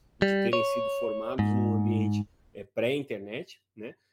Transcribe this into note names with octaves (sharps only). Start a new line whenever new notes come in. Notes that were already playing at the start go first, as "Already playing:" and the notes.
G3
C#5
G#2